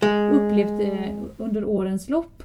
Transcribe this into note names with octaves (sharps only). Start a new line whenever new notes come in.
G#3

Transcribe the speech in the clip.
upplevt eh, under årens lopp.